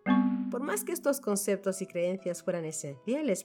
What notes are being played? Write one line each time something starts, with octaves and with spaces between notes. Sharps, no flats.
G3 B3 C4 C#6